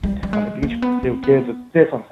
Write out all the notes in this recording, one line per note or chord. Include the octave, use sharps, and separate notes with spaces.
G3
G3
G#3
A#3
B3
C4
B3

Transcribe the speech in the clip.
down the beach two kids. It's different.